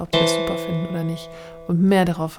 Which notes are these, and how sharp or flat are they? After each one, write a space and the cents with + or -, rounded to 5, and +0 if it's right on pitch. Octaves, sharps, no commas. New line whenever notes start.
E3 +0 C5 +0 A5 +0